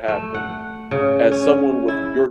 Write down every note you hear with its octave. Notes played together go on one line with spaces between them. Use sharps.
A3
F#5
C#3
C#4
E4